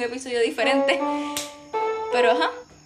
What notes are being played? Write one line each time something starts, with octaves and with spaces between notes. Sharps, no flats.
C#4
D4
A4
B4